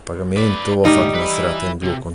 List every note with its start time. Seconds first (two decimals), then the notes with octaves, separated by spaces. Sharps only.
0.37 B4 D5
0.85 D2 G#2 G3 D#4
1.15 E4 B4
1.83 C3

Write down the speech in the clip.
pagamento, ho fatto una serata in duo con